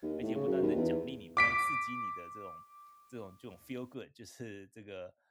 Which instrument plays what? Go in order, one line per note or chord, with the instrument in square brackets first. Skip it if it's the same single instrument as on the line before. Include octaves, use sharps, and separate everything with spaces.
[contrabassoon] D#2
A2
C#3
F#2
D#2
E2
[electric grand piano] D6 B6 D7